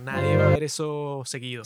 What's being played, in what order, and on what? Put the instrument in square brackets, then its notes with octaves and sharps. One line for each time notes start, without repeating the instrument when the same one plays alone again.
[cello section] G2 D3 G3 F4 C5